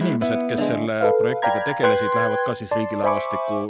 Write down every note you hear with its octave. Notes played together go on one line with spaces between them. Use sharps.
G#3 E4
B3 E4
D3 G#3
A4 B4 F5
D5 F5 G5 A#5 B5 G#6
B4 G5 B5 C6 F#6 G#6
D5 A5 C6
C5 E5 G#5 B5 C#6 D6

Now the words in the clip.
inimesed, kes selle projektiga tegelesid, lähevad ka siis riigilaevastikku